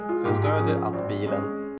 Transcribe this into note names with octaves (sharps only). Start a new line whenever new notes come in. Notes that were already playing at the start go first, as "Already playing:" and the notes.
Already playing: G#3
F4
G#2 G4
G#4
F3 C#4
G#1 C4
G#3 C#4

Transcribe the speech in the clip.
Så den stödjer att bilen